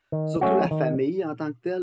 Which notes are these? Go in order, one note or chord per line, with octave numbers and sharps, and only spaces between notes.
D#3
F#3 A3 C#4 F#4
D#3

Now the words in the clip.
surtout la famille en tant que telle.